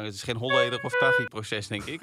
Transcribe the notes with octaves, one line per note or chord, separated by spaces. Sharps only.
C#5
B4